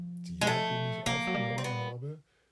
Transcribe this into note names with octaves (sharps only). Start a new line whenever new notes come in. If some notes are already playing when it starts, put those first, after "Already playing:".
Already playing: F3
G#3
A3
F3 A#3
F#3
G3
C4
B3